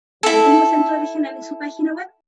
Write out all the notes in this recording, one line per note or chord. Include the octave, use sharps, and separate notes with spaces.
E4 A4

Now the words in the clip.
el mismo centro regional en su página web